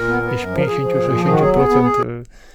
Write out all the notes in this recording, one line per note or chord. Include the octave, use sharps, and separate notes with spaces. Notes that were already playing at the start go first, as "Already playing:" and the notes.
Already playing: A#2 A#4
B3
B3
F#2
F3
A#4
F3 G#4
F3
A#2
F3
D#3 G#4
F#4
F#3 G#4
B3 G#4
B3
G#4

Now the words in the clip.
gdzieś 50-60% y,